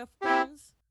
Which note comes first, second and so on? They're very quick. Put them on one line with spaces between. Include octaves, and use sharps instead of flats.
G4 E4 C4